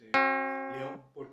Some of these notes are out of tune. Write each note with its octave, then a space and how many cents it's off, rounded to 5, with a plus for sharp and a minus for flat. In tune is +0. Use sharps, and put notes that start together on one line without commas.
C4 +45 F#4 +0